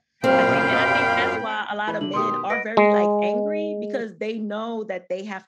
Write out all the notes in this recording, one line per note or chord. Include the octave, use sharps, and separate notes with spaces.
F#2 A#2 C4 F5 G5 B5
E3 B5
D3 F#7
B2 D#3 G4 C6 D#6
B4 D#5 F#5 A#6 D7
G#3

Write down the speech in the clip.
so I think, and I think that's average. why a lot of men are very like angry because they know that they have